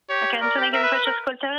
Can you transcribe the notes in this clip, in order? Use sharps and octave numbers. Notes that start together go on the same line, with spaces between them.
G4 C#5
A#4 D5
G4
A#4 E5
B4
B4
A#4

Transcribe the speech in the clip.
La canzone che vi faccio ascoltare